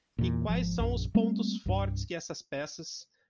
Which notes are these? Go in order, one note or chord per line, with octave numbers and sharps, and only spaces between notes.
E2 A#2
G#1 F3
A#1 F#2
G3 A3 A#3 C4
C2 G2